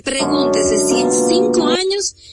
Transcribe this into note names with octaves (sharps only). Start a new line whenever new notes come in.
F#2 D3 G#3
B2 A#3 F4
G#3 B3